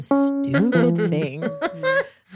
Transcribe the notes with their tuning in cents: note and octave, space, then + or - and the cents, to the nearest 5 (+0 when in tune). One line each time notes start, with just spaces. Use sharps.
C#4 +5
F3 -45
C#5 +40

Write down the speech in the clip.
stupid thing. it's